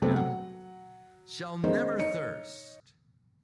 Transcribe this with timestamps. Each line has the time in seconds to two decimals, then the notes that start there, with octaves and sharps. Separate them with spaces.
0.02 C3 F#3 A3 B3 C4
0.14 F#3 F#5
1.64 D#3 G#3 B3 C#4 D#4 C5
1.99 D#4 C#5 C#7